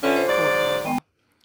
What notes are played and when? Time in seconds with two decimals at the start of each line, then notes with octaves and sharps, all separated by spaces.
0.03 D3 C#4 F4 B4 E5
0.16 C5
0.28 G#2 F#3 D5
0.85 G#3 B3 G5